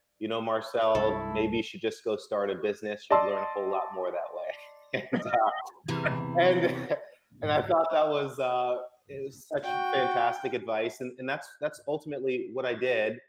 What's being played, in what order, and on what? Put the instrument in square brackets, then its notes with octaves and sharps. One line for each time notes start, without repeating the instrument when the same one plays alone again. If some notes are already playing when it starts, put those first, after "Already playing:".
[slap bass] C2 G2 G#3 [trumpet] E4 [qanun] A4 [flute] A5
[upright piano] D5 D#5 A5 C6 E6
[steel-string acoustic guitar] E2 C3 E3
[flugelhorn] F#4 [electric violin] G5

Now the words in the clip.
"You know, Marcel, maybe you should just go start a business. You'd learn a whole lot more that way." and, uh, and and I thought that was it was such fantastic advice, and, and that's that's ultimately what I did.